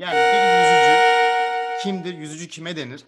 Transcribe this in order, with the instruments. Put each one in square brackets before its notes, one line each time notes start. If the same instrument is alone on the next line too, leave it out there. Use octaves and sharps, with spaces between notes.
[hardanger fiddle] A#4 F#5